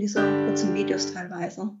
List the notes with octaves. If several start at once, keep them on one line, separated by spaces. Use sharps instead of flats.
G2 D3 G3 D4 G4 G6